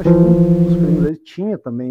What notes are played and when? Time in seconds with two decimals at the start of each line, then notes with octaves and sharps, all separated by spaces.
0.05 E3 F3